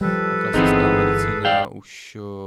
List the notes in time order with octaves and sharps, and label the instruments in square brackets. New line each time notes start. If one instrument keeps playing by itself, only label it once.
[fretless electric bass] F3 G3 [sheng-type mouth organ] A4 B4
[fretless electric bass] G1 E3 [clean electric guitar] B3 C4 D#4 [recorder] G#4
[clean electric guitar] D5 F5 G5